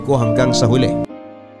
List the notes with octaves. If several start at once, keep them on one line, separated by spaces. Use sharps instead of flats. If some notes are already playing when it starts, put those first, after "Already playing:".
Already playing: A2
E5
D4 D5
E3 A#3
F4 F5
A2 D4 D5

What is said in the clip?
ko hanggang sa huli.